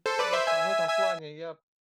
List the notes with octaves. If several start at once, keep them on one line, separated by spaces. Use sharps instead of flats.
A4 C5
B4 D5
C5 E5
E5 G#5
E5 G#5